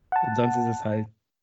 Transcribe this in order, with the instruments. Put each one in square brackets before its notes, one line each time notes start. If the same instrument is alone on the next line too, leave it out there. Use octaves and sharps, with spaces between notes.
[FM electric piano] F#5 A5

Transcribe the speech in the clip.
und sonst ist es halt,